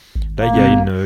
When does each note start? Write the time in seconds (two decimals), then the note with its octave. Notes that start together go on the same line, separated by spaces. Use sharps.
0.15 G#1
0.40 A#3